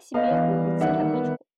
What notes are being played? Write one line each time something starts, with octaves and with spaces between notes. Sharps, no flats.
B3 D#5 F5
E3
G3
G3
D#3 E5 F#5
D#3
B3